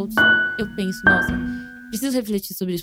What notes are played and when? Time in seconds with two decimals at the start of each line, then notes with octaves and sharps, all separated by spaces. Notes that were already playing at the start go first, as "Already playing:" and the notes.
Already playing: A3
0.17 F#6
0.61 A#3
1.06 B3 G6
1.29 B3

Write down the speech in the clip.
outros eu penso, nossa, preciso refletir sobre isso.